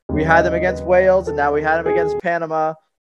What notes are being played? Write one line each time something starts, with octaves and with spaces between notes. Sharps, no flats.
D#2 C#3 F#3
D#5
D#5
B4
A4
G#4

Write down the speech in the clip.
We had them against Wales and now we had them against Panama